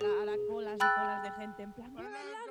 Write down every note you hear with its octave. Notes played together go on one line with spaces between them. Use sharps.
G#4
G5 B5 E6 F#6 A6